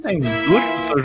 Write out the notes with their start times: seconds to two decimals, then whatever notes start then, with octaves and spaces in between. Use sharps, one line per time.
0.21 A#3 E4 E5
0.51 E3 F4